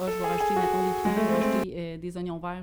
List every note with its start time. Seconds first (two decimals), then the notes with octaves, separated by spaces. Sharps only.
0.07 A4
0.24 G#4
0.40 G#4
0.56 F#4
1.05 G#3
1.17 A3
1.29 C4
1.41 C4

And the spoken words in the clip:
Ah, je vais rajouter, mettons, des piments, je vais rajouter euh, des oignons verts.